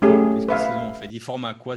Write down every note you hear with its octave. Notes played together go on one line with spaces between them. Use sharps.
A3 C#4 G4 G#4
B4 E5 F5